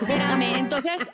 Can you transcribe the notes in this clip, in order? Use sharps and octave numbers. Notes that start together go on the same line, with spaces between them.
B2 F#3 G4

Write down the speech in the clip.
espérame. Entonces,